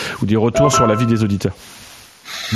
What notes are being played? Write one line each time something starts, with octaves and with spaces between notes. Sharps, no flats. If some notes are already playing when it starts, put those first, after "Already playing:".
E5
C6
E6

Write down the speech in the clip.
ou des retours sur la vie des auditeurs.